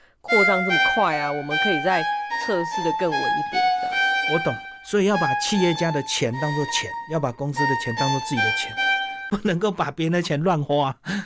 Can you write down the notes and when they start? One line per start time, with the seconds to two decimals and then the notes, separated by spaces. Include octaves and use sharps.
0.29 F5
0.70 G5
1.10 F#5
1.51 G5
1.91 G#5
2.31 A#5
2.72 A5
3.12 G#5
3.53 F#5
3.93 G5
5.13 G#5
5.54 A5
6.35 A#5
7.56 A#5
7.97 A5
8.37 G5
8.77 G5